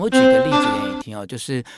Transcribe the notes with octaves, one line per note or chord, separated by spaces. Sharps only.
C4
D4